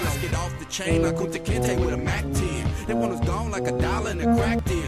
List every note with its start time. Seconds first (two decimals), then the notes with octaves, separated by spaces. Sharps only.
0.85 E3
1.53 B2
2.21 C#3
2.87 A#2
3.55 B2
4.22 A#3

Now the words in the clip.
Let's get off the chain like Kunta Kinte with a Mac 10. That one was gone like a dollar in a crack den.